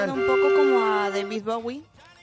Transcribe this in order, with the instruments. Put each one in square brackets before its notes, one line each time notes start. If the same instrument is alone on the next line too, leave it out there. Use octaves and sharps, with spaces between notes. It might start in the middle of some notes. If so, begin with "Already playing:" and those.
[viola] G4 F5